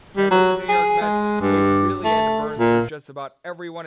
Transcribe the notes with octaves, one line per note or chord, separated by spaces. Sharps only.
G3
F#3
G#4
G#3
G2
A3
A#2